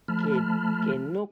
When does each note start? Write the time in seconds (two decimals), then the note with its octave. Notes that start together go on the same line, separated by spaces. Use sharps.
0.08 F3 A3 A5 B5 F6